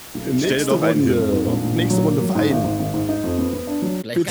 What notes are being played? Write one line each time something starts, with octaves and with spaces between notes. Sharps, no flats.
B1
D#4
D#4
G#3
F3
F3
F2
F2
G#2
A#1
A#1
A#1
F#3
A#3
F#3
G#2
G#1
G#2
G#1
G#2
D#4
F2
B3
B3
D4
F#3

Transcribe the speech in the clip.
Nächste doch einen Runde, hin. Nächste Runde Wein. Vielleicht Bitte.